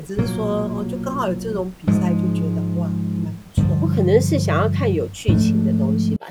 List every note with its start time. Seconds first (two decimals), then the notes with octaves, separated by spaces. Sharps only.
0.17 B1 A#2 F#3 A#3
1.87 G#2 F3 G#3
3.57 G2 D3 F3
5.28 G#2 F3 A3 D4